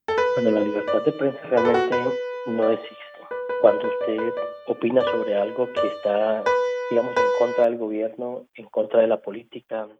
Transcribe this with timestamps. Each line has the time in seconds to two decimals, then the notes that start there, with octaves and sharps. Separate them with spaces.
0.08 A4
0.18 B4
0.88 D5
1.57 B4
1.65 A4
1.74 F#4
1.92 B4
2.62 D5
3.31 B4
3.49 B4
3.67 B4
3.84 B4
4.01 D5
4.18 B4
4.37 D5
5.00 D5
5.07 B4
5.76 D5
6.46 B4
7.16 B4